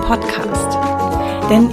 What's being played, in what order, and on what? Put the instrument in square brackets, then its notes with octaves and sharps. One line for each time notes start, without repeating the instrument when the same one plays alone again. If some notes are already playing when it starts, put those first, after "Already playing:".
Already playing: [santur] E4 C#5
A3
C#4 D5
C#5
C#4
E4
D5
G#3